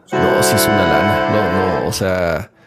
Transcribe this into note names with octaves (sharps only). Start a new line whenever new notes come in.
C2 D3 E4 F#4 C5 F#5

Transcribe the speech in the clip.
No, sí es una lana. No, no, o sea,